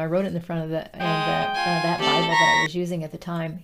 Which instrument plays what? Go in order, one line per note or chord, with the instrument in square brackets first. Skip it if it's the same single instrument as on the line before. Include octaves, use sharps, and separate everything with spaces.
[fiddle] G#3 D#6 [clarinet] G5
[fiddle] F4 G#5
[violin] A3 C4 [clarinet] G4 [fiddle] A4 D5
[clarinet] A#5 [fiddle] C#6 [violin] A#6 B6